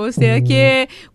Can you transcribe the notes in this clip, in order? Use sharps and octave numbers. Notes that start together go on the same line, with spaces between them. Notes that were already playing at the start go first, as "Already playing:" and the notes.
B2